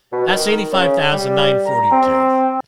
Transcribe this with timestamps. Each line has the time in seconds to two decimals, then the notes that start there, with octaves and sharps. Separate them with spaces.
0.12 B2
0.27 D#3
0.72 C#3
1.12 G3
1.65 A#5
1.91 C4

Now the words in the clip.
that's 85,942.